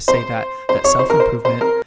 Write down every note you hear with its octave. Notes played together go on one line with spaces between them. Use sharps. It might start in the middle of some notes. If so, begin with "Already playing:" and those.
C5
C5
C#5
C5
A#4
C5
C5
A#4